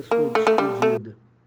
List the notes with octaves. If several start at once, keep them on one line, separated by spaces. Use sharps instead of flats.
A#3
A3
A3
G3
A3